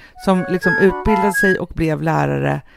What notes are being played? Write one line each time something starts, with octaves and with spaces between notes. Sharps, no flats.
F#5
C#5 F#5
A4 A#4 G#6
D4 F#4 B5
A4 F5 A5 B5
G#6